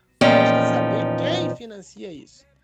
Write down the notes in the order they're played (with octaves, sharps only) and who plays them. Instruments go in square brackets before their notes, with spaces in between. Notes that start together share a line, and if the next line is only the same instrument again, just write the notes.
[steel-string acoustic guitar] E2 A#2 F3 C#4 D#4 G5